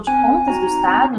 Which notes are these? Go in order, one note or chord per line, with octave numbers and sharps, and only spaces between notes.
C4 G#5
D#4 F#4 A#5
C4 A#5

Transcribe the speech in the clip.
de Contas do Estado,